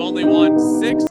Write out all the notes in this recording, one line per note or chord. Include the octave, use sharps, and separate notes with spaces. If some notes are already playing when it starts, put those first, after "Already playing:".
Already playing: B3 D#4 G4
D#4 G4
B3
D#4